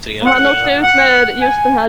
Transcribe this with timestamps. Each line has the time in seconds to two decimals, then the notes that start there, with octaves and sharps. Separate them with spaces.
0.26 F#5
0.83 F#5
1.42 G#5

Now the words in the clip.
tre och han åkte ut med just den här